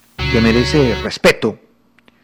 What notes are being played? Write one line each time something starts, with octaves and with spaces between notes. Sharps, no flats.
C#2 A#2 C#3 F#3